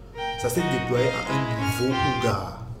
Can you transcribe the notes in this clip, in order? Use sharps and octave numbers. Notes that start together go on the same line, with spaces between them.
A#4 G5
D#4 F#4
D#4 F5
G#3 E4
C#4 F6
F4 G4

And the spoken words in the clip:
ça s'est déployé à un niveau où, gars,